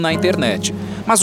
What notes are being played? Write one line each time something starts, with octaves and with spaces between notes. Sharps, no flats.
G2 F3 G#3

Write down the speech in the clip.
na internet. Mas